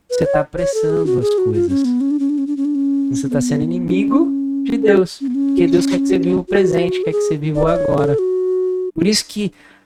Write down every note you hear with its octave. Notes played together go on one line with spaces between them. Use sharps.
B4
C#5
C#5
A4
G#4
F#4
G#4
F#4
F4
C#4
B3
C#4
D4
C#4
D4
C#4
D4
C#4
D4
C#4
C#4
B3
D4
C#4
C#4
B3
C#4
F#4
A4
G#4
D5
D5
C#5
A4
F#4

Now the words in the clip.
Você está apressando as coisas. Você está sendo inimigo de Deus. Porque Deus quer que você viva o presente, quer que você viva o agora. Por isso que